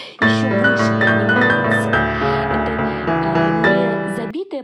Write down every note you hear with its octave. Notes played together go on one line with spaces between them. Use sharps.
A2 A6
G3
F#6
A2
A6
A2 G6
F#6
B3
A6
G6
A2
A6
D2 G6
C#3
D2
D2
E3
E3
G3 A6